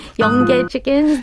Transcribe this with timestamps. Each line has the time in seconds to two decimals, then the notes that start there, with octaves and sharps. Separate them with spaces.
0.21 G#2 D#6 F#6
0.40 F3